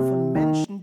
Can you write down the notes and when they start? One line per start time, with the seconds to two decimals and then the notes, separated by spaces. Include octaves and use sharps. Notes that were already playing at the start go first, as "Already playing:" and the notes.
Already playing: C3
0.35 D#3